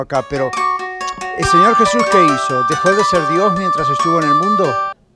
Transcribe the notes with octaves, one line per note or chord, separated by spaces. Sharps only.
C#5
F#4
D6
F#4 C#6
F#4
C#5
F#4
G4 D6
D5
D5 B5
C#6
G4
B5
G4 E5
G4
D5 F#5
G5
D5
B5
G4 C#6
D5
D5
D5
D5 C#6
D5
D5
G4